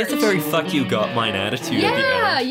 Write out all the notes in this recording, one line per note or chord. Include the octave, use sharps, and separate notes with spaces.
D4
D3 D#3
F#3
G#3 F4
C#2 E3
C#5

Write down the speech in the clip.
he gets a very fuck you got mine attitude at the yeah, end.